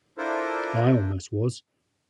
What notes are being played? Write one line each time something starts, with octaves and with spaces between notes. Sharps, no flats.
D4 E4 F4 A4 A#4 C5